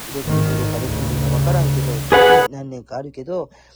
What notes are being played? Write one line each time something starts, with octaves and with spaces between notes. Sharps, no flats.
G#1 A2 D#3
A1 D2 C#3
G#4 B4 F#5